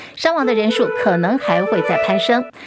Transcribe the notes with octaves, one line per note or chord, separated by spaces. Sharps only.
A4
B4
A4
B4
D5
A4
B4
D5
E5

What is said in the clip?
伤亡的人数可能还会再攀升。